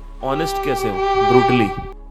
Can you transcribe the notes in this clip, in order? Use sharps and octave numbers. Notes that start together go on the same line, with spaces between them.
G4
G4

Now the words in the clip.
ऑनेस्ट कैसे हो ब्रूटली